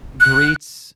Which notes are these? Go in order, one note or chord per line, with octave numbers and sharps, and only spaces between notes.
F#6